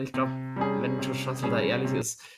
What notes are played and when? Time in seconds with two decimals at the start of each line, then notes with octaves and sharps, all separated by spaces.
0.14 C3
0.56 G3 C#4 G#4
0.99 C3
1.43 G3 C#4 G#4
1.85 C3